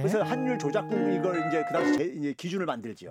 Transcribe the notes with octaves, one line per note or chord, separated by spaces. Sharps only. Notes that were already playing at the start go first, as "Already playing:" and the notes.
D#3 G#5
A#3 D4
F5 E6 B6
D4 F#4 B4 C5 F6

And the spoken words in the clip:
그래서 환율 조작국 이걸 이제 그 당시 제, 이제 기준을 만들지요.